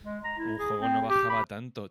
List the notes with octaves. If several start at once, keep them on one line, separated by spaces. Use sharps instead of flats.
G#3
A#5
E4
G#4
C4
G4
B5